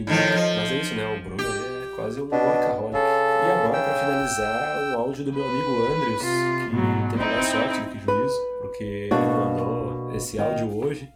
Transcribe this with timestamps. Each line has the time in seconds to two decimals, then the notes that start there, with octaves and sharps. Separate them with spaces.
0.07 A2 D#3 F3
0.35 F3
1.38 G4
2.32 B2 D4
2.94 C#3 A4
3.73 G5 E6
5.36 B4
6.20 C3 F4
6.71 G#2 B2 F#3
7.17 C4 D#4 E4
8.08 B4
9.11 B2 A#3 D4 F#4
10.39 D#3